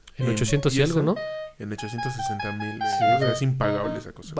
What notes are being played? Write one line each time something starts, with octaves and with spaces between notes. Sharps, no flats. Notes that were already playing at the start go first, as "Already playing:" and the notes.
C5
C#5
D#5
G#5
G#5
G5
G#5
G#5
G5
G5
F5
D#5
D#4
D#4